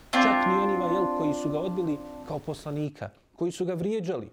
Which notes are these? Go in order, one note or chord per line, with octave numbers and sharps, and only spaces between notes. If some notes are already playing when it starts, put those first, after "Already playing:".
C4 D4 F4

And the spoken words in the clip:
Čak ni onima jel koji su ga odbili kao poslanika, koji su ga vrijeđali.